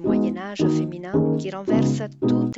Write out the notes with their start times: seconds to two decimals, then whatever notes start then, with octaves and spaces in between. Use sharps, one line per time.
0.04 G#3 B3 D#4 F#4
0.59 D#3 A#3 D#4 F#4
1.13 D#3 A#3 C#4 G#4
1.67 C#3 G#3 B3 D#4 F#4
2.22 B2 G#3 B3 D#4 F#4